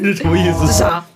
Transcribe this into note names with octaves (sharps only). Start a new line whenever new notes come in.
F#2
E3 G3
B1 F2 G#2 D#3 G4 C5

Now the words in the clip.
这是什么意思？是啥？